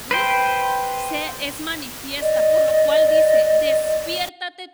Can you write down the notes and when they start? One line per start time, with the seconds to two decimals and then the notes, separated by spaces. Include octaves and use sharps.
0.11 B4 C5 G5
2.21 D5 D#5